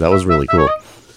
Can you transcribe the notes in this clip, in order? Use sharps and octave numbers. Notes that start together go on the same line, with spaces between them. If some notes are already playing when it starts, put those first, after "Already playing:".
E5
E5
E5
C#5
D#5